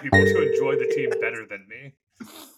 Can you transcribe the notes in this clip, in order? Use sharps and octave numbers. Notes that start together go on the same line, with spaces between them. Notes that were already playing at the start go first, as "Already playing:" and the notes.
G2 G4 A4 A#4 A#6